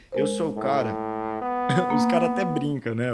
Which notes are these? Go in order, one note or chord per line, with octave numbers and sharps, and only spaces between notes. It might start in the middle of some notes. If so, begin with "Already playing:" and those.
G#3 A#4 C5
A2
B3
A#3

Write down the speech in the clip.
Eu sou o cara. Os caras até brincam, né?